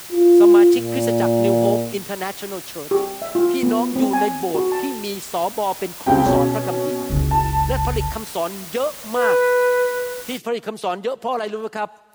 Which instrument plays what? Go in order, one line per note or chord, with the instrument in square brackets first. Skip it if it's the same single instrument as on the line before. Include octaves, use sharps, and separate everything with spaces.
[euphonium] F4
A#2
[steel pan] G4
E5
F4
B3
C4
G#5
F#4
A5
[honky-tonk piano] C#2 C3 G5
[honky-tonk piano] B2 C#4 [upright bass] C4
[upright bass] F#1 C#2
[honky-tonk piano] A5
[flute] B4